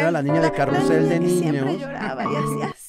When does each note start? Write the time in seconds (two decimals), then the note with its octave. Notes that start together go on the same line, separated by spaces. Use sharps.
0.29 D4 G4 F5 B5
0.69 D#3 B3 C#4
2.26 D3 A3 A#3 C#6